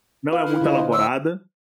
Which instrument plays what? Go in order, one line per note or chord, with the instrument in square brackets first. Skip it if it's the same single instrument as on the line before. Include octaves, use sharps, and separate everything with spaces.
[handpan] F4 B4 F5
[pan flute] E4
[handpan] D3 F4 D#5
C5
[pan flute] E6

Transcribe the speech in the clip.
Não é muito elaborada,